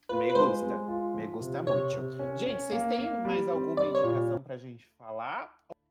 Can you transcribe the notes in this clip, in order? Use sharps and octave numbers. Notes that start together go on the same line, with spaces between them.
F4 B4
B4
G#3 C5
G#3
F4
F3
C3
C3 C#5
C3
C#4
C#4
A#3
A#3
G3
C4
G3 D5
C#5
A#2